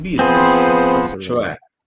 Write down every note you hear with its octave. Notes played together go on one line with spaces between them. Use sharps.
F3 B3 C4 G#4 B4 C5